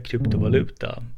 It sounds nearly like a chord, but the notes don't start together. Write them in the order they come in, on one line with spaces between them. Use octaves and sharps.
C#3 A2 F#2 E3